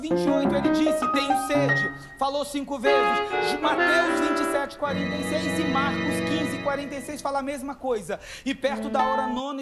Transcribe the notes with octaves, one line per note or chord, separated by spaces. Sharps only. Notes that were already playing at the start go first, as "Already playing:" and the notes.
F3
C#4
C#2
D#4
D#5
D#6
C#4
G5
C#3
A#6
C#4 F4 G#4
A#2 D3 D4 F#4 G#4
D#2 G#2 C#4 E4
C3 C4 F4
G2 C#4 E4
F#2 A#2 E3 D#5 B6
A3
A4